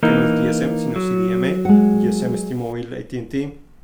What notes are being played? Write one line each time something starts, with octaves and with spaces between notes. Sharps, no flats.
E3 A#3 D#4
F#3
G#3 F#5